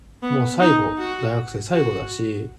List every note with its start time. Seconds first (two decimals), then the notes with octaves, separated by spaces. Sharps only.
0.22 B3
0.60 D#4
0.98 F#4
1.73 F#4